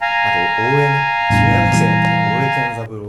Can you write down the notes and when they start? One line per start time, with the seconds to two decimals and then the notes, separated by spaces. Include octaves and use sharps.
0.01 F5 G#5 A#5
1.30 A1 E2 G2
1.73 A#2 E3 G3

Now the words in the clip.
あと大江ね。中学生の時は大江健三郎。